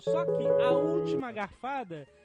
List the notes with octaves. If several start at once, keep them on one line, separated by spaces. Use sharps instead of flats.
E3 A4 C#5
G#4 B4
D4
C#5
G#4 B4
E3 E4 G#4